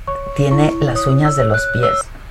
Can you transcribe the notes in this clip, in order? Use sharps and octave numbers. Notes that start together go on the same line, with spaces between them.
C#5 C#6
E4 C#6
C#5 D#6
E6
C#5
F#6
C#5 E6